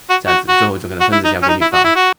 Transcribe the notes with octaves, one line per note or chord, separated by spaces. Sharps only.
F#4
F#4
F#4
F#4
E4
D#4
C#4
D#4
E4
F#4
E4
F#4